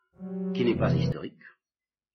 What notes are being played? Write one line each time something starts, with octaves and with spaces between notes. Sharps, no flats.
F#3 G3
F1 C3 E3 F#3 A#3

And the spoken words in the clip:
qui n'est pas historique,